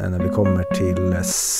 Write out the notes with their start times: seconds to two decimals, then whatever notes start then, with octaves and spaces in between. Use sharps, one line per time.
0.20 G#3 B3 C#5
0.46 C#5
0.71 F#3 A3 C#5
0.97 C#5